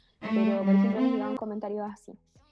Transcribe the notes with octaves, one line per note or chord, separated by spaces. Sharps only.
A3
G3
C4